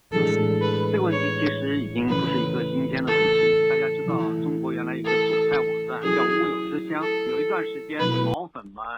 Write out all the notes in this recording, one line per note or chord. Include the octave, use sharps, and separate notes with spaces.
A2 E3 G#3 D4 A4
B4
C#5
C#3 E3 A3 C#4 B4
A4
E3 A3 E4
A4
F#3 C#4 E4 G#4
A4
B2 F#3 A3 E4 B4